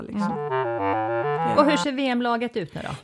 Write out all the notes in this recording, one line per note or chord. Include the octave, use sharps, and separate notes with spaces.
F3
E3
D3
C3
A#2
G2
A2
A#2
D3
E3
G3
F3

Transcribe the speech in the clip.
Liksom. Och hur ser VM-laget ut nu då?